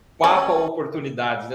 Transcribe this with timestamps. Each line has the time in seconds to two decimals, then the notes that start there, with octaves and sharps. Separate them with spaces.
0.24 C#4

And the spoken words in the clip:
papa oportunidades, né?